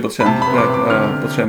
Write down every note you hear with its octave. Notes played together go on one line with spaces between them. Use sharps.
B5
C3 A5
B5
B3
C6
D6
C3 D6
D3 F6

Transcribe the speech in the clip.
potřebujeme, potřebujeme